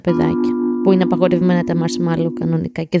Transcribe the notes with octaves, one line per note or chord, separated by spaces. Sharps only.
B3 D4 F4